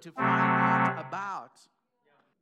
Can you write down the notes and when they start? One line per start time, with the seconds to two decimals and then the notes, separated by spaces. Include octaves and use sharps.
0.17 C3 F#3 A3 C4